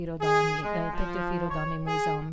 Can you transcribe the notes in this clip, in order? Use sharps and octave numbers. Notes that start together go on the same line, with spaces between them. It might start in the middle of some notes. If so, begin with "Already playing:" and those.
G#4
G#3
F3
C#5
G#4